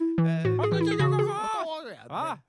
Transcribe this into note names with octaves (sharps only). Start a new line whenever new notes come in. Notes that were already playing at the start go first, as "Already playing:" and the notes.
Already playing: E4
E3
A2 F#4
G#4
E3
E4
G#4
C#3 F#4
G#4